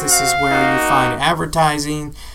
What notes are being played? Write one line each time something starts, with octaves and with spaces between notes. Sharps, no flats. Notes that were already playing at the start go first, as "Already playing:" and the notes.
Already playing: C4 F#4
F5
A#3 D#4 F#4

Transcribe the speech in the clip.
This is where you find advertising,